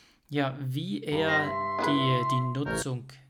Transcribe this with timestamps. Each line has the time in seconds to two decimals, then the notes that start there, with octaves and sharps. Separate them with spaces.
1.12 G2 A#5
1.27 C4 F4 D#5 A#6
1.41 E5 C6
1.79 D4 E4 B4
2.66 A1 A#4 C#5 G6